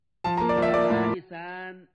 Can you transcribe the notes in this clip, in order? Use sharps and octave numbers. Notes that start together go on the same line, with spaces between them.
F3 A5
A#3 A#5
D5
F3 E5
A#3 D5
A2